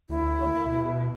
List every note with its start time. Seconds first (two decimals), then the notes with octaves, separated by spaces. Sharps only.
0.09 D2 E4
0.66 B2